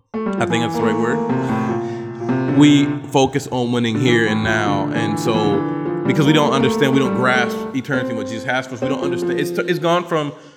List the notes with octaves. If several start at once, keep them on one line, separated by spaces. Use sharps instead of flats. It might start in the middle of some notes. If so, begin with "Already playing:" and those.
A3
G3
F3
E3
A#3
A3
A#3
C3
A2
A#2
A#2
C3
D3
D3
E3
A2
A#2
D3
E3
F3
E3
D3
E3
F3
G3
A#3
A3
A#3
A3
A3
G3
A3
C4
C4
F3
F3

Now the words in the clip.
I think that's the right word we focus on winning here and now, and so because we don't understand, we don't grasp eternity, what Jesus has for us. We don't understand. It's it's gone from